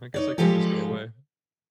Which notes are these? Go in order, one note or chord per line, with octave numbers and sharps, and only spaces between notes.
D#4 C#5 D5
F3 G3 G#3 F4 G4 A4